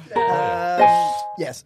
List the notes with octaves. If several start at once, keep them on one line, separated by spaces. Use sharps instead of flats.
A#4
C5 D#5 G#5